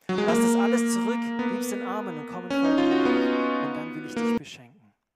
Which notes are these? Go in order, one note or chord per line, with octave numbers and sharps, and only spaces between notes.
F#3
G#3
A#3
B3
C#4
D#4
F4
F#4
B3
A#3